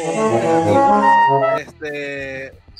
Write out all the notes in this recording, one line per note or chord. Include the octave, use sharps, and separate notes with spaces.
E3
A3
A#2
E3
G#2
C#4
G#3
A#5
C#3
E5